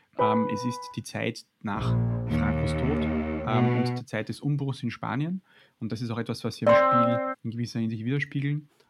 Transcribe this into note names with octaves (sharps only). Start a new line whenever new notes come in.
B4 G#5 B5
A#1
D#2
B2
C4 C5 D5 C6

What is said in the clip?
Ähm, es ist die Zeit nach Francos Tod ähm, und der Zeit des Umbruchs in Spanien. Und das ist auch etwas, was wir im Spiel in gewisser Hinsicht widerspiegeln.